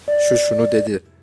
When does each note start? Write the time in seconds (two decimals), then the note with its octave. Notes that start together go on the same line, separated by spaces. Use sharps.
0.08 D5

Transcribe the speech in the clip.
şu şunu dedi